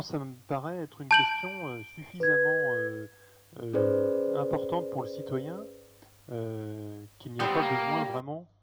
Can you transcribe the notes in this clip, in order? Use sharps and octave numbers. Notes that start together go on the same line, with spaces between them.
A5 G6 D7 F#7
B4 G#6
C#4 G#4 B4 C5 D5
G3 B3 C4
A#3